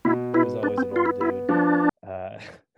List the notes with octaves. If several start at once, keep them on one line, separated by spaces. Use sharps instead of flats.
B2 E4
E4 B4
B3 D4
C4
B3 F4
E4
B3 E4
F3 D4